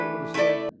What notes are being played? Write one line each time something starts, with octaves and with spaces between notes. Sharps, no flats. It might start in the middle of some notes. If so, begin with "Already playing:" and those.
Already playing: E3 A3 D4 B4
A3 E4 A4 D5